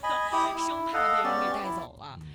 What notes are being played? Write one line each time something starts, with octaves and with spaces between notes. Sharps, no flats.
D#5 G#5 B5
E4 G4 D#6
E4
A4 D#5 F5 F#5
B3 C#4 G4 D5
E4